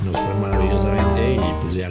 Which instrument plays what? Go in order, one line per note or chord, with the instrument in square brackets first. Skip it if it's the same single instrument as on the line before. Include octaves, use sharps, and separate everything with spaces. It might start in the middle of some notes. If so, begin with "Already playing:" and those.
[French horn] G3 [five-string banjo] D#4 A4 G#5
[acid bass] B1 [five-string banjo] A4
[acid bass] D#2 [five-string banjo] E4 G#4
[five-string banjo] D#3 G#3